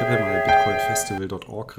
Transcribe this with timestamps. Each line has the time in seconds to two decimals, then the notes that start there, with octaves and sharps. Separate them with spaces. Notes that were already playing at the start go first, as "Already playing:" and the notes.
Already playing: G#4 C#5 E5 G5
0.49 G5